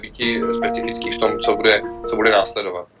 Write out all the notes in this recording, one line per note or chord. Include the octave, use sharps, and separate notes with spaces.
A#3 F4
A#4
F5
F4
F4
A#4
F5
F4
F4
A#4
F5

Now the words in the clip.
být specifický v tom, co bude, co bude následovat.